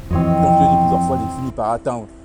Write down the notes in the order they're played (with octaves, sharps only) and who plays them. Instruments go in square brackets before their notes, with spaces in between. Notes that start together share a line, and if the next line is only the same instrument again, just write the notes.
[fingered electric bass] F2 E3 [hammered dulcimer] C4 C#5 D#5